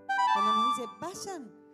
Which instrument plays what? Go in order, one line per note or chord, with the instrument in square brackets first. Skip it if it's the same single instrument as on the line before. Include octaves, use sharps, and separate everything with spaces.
[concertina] G5
B5
A5
D6